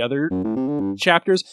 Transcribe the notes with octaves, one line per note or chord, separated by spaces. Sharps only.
F#2
A2
C3
D3
G2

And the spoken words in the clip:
other chapters.